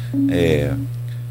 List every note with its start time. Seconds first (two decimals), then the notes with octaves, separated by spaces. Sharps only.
0.14 C#4